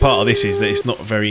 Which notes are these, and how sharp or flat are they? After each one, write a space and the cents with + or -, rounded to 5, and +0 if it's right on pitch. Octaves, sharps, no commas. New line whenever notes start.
G4 +45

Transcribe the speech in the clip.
part of this is that it's not a very